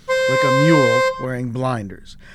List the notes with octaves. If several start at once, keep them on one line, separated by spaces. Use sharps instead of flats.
C5 C6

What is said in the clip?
Like a mule wearing blinders.